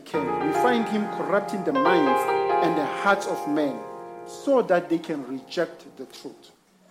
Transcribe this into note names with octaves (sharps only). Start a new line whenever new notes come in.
F2 D3 F3 A#4
G#4
G4
F4 G#4
C5
G4 A#4
G#4 C5
G#4
G4 A#4
F4 G#4